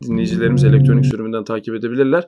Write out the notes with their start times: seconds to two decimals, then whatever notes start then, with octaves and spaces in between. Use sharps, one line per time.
0.11 F3
0.15 F#3
0.30 F3
0.45 C#3
0.58 C#3
0.68 B2
0.89 B2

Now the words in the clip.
Dinleyicilerimiz elektronik sürümünden takip edebilirler.